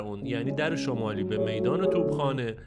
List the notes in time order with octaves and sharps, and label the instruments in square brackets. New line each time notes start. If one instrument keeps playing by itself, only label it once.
[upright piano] C#3
G#3 C#4
C#3
G#3 C#4
F#3
A3 E4 G#4 C#5
F#3
A3 E4 G#4 C#5
D3